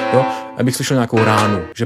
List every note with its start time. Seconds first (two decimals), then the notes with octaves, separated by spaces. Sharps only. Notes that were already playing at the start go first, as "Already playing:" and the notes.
Already playing: A2 C4
1.16 A#2 C4 D#4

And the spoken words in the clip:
Jo, abych slyšel nějakou ránu, že